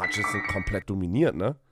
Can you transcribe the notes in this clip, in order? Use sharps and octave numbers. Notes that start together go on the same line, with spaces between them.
B6
C#7
D6
A#6
C#7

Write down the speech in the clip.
Hutchinson komplett dominiert, ne?